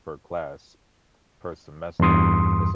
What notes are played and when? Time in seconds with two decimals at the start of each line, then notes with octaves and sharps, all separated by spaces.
2.00 E2 G2 C6 D#6